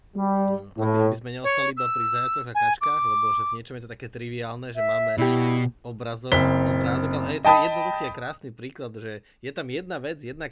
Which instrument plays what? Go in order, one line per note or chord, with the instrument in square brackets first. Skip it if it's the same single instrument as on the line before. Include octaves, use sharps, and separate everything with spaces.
[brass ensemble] G3
A2
[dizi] C#5
E6
G#5
D6
[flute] E5
[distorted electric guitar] B2 [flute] E4 [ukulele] G4 D5
[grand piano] F#1 C4 B6 G7
D#5 G5 A5 B5 D#6